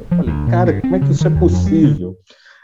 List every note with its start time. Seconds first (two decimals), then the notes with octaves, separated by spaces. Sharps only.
0.12 F3
0.26 D2
0.47 A#2
0.65 G2
0.84 C4
1.02 C#3
1.21 D#3
1.35 D#2
1.52 F2
1.66 G3
1.84 D3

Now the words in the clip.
Eu falei, cara, como é que isso é possível?